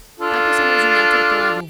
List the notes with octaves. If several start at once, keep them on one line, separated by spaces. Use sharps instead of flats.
D4 F4 A4